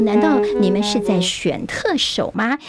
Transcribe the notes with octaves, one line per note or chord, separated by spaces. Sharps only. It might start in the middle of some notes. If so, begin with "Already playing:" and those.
Already playing: G#4
G#3
B3
G#3
F#3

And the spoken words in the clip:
难道你们是在选特首吗？